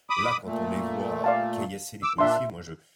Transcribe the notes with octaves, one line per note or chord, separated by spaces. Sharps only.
B5 D6 D#6
A#2 A3
D5 F5 A5
D6 E6
A#2 D4 E5 C6